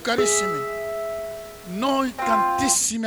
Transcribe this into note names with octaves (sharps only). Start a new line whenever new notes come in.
G#4 E5
C4 F4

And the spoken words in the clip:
carissimi, noi tantissimi